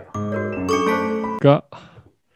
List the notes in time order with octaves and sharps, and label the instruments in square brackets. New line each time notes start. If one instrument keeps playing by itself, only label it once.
[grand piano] G#2 [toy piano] D6
[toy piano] F#4 A#4 C#5
[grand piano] F#2 E7
[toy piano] D4 A4 [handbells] C#6 D6 C#7
[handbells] A3 A4 B6 [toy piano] C5 A5 C6
[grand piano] B5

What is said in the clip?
ーが、